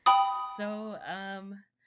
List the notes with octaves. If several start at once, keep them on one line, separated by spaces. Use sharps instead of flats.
G5 B5 D#6